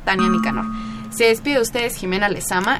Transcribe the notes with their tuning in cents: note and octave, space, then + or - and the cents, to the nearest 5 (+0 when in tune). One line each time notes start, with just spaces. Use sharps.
A3 +0 D#6 +0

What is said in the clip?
Tania Nicanor. Se despide de ustedes Jimena Lezama.